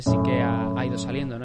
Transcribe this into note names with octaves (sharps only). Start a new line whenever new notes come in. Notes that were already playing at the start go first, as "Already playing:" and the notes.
F#2 A2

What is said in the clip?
sí que ha, ha ido saliendo, ¿no?